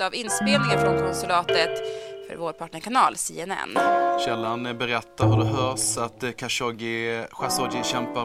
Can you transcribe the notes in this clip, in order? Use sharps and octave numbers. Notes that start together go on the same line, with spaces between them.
G4 B4 F5 G6 G#6
G#3
D3 D6 F6
D#1 E4 A#4 C#5 F5 E6
G4 A4 E5
F4 C#5
A2
F#3 B3 C4 D#4 F#4
E3 A3 D4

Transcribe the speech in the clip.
av inspelningen från konsulatet för vår partnerkanal CNN. Källan berättar hur det hörs att eh, Khashoggi, Khashoggi kämpar